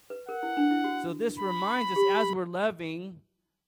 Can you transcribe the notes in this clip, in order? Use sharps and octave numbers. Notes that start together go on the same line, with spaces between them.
B4
A#4 F#5
E4
D4
E4
F#4
B5
G4